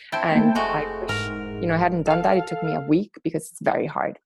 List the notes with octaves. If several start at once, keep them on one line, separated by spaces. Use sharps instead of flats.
C4 E4 G5 A5
F1 G#3 A3 F#4
G#2 A#4
A4 F5